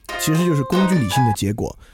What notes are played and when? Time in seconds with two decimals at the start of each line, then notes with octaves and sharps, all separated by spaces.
0.09 F4 C5 D#5
0.35 C5
0.72 D#4 F#4 B4 C5
0.92 D5
1.10 B4 G#5